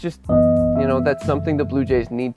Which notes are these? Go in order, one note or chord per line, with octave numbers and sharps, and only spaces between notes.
F#2 E3 B3 D#5
E5
F#2 C#3 E3 A3